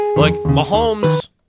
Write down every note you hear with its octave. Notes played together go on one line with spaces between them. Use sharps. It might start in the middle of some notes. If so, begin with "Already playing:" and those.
Already playing: G#4
F2 D#3
D#2 C#3
D#2 D#3
D#3 B4